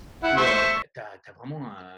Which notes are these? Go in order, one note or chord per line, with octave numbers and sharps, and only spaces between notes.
E4 F#5
C5 E5 C#6